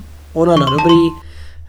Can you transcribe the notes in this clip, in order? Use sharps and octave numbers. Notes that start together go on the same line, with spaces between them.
E3 C#6
C6
D#3
A5
C6
E3